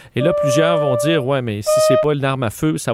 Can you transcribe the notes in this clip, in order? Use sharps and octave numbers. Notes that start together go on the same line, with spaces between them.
D5
D#5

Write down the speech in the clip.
Et là, plusieurs vont dire, ouais, mais si c'est pas une arme à feu, ça